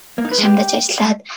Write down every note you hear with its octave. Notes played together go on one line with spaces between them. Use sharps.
A#3
D#4
B4
G#3
G4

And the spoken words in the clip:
шамдаж ажиллаад